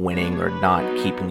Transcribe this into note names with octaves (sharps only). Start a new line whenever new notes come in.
G#3 B3 D4 C#5
B4
F#3 B3 D#4 F#4